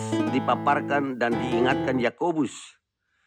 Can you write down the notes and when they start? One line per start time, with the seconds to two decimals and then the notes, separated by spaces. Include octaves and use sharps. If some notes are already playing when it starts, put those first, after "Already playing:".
Already playing: A2 A3
0.12 E4
0.19 D#4
0.27 E3 E4
1.31 F2 C3 D#3 E3 E4
1.52 F3 F4
1.71 E3 E4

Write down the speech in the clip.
dipaparkan dan diingatkan Yakobus